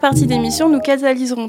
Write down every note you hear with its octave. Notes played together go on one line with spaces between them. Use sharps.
D#2 D#3
G5
F5
D#5